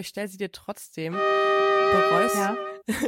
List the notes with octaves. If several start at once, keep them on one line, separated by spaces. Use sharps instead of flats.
G4 D#5